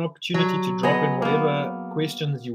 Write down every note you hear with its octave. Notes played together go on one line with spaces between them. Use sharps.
F#3
B3 G#4 D#5
A#3 B3